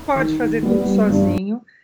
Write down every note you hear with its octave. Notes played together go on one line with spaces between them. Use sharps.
D#3
G3 B3
G2